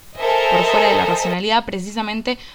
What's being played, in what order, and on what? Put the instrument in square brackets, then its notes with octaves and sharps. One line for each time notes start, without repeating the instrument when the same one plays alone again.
[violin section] A4 A#4 C5 D#5 E5 G#5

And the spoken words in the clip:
por fuera de la racionalidad precisamente